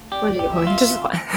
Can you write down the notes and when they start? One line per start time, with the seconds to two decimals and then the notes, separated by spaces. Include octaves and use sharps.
0.12 G4 D5
0.39 G4
0.53 E5
0.67 F4